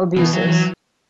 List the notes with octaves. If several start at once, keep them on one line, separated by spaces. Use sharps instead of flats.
B2 E3
F#3
E3
F#3